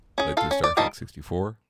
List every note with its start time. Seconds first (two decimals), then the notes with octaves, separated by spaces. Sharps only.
0.18 C#4 G#4
0.37 F4 A4 F5
0.51 C#4
0.64 D5
0.77 D#3 G3 F4 D#5 A5